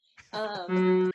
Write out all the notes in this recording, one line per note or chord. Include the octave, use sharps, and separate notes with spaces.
F#3